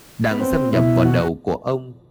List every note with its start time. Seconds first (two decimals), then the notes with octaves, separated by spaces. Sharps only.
0.31 B3
0.40 C4
0.72 B2 E4
1.05 F#4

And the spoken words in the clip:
Đang xâm nhập vào đầu của ông.